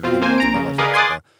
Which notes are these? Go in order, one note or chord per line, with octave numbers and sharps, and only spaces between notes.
B2 C4 F4
A#3 C4 C5 G#5
A#1 A#5 D7
C#3
G#4 A#4 B4 D5 D#5 F5
G#5 C6 D6 D#6 F#6 A6